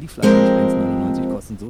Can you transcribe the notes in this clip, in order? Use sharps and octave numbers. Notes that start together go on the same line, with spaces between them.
F3 G#3 C4 G4 A#4